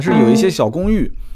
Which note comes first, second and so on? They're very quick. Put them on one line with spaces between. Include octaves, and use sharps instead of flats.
B2 A3 A#3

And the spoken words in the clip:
是有一些小公寓，